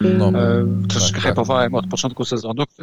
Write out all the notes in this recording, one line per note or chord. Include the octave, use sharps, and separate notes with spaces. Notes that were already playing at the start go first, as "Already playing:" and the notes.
G#2 F#3